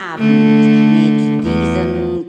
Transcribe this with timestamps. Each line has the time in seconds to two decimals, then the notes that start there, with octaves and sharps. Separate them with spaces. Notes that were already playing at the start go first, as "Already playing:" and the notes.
0.18 D3 A3
1.43 E2